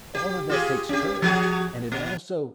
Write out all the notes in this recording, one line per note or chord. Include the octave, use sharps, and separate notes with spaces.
G4
F4 G4 G#4
C#4 G4
F3 F#4 G#4
A#2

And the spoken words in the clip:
All of that takes courage and it also